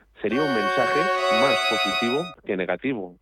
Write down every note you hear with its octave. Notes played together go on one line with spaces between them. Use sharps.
F#4 C#5 G6
E5 F#5 D#6